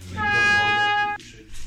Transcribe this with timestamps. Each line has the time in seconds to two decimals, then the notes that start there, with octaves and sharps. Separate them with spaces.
0.19 G#4